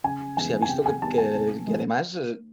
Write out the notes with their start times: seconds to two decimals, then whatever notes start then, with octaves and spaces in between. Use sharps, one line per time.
0.04 C#3 G#5
0.37 E3 G#3 B3 G#5
0.62 G#5
0.69 C3 G5
0.86 G#5
1.02 D#3 G3 B3 A5
1.18 G#5
1.34 C3
1.67 E3 G#3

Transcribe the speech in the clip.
Se ha visto que, que, además,